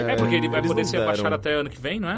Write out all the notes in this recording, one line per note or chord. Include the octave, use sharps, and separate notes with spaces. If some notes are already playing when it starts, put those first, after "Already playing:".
A#2